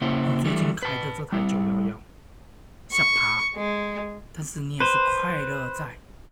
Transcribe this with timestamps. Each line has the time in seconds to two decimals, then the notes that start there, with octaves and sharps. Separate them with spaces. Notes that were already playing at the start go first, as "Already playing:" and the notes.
0.01 C#3 A#3 C#4 E4 C5
0.45 E3 G3 A3
0.83 B4 A5
1.32 G3 E4
2.91 C#6
3.55 G#3
4.80 B4 C5